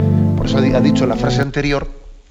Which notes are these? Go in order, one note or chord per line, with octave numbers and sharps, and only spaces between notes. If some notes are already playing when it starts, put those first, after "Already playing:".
Already playing: G2 D3 F3 A3
A2 E3 A3 C4
B2 F#3 B3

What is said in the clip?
Por eso ha dicho la frase anterior